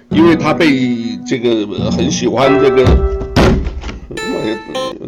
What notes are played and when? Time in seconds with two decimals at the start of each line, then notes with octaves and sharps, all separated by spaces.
0.11 B1 G#2 F#3
0.32 B3
1.78 B1 F2 A#2
2.44 G4 E5
4.17 A4
4.75 C4